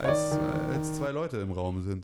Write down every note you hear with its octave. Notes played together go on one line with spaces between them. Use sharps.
C#5
D#3 D5
D#3
D#3
D#3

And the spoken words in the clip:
als, äh, als zwei Leute im Raum sind.